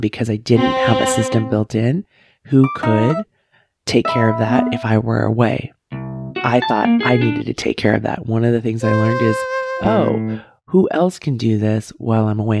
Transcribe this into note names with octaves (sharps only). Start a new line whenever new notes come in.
C4
D6
D#4
E5
E5 B5
B3
C2
F#4
A5
A#3
G#4
D4
C5
A2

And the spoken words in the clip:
because I didn't have a system built in who could take care of that if I were away. I thought I needed to take care of that. One of the things I learned is, oh, who else can do this while I'm away?